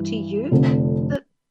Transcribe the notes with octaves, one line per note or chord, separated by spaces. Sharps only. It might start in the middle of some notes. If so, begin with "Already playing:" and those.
Already playing: G2 E3
F1 F2 D3